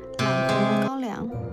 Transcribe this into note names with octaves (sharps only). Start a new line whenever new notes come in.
C3
G#3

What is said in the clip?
染红了高粱，